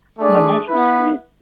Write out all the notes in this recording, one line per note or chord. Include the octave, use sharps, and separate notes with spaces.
A3 D4 G#4 D5
B3 E4 B4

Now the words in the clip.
Vraiment, je suis